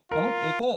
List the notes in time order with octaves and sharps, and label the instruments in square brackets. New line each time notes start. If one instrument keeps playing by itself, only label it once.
[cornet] F4 [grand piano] A#4